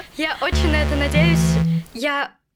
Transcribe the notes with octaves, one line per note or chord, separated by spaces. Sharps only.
D2
E3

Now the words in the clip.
Я очень на это надеюсь. Я